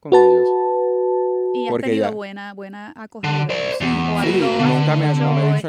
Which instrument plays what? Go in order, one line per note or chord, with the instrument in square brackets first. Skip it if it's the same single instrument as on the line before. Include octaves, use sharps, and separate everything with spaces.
[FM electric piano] F#4 B4 A5
[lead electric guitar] D3
C5 D5
E2
A#3 F#4
D3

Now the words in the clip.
con ellos. Y ha tenido buena, buena acogida. Sí, sí, nunca me, no me ha dicho